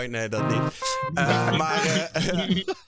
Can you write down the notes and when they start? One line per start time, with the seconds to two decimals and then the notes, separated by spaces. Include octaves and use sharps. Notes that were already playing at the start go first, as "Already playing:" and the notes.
0.37 C3 D#3
0.82 C5
1.26 A#2 F3
1.70 G#4